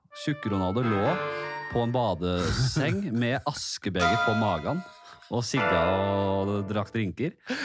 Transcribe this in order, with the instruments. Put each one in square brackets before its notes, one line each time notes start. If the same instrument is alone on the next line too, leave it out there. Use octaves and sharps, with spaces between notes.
[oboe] D5
A4
[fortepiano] G2 D#3 [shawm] G#4 [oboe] E6
[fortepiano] D3 [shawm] F4 [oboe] D5
[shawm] A#5
[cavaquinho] D#5 F5 B5
[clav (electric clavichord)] E3 D4 A4 B4 F5 A5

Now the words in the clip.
Tjukke-Ronaldo lå på en badeseng med askebeger på magen og sigga og drakk drinker.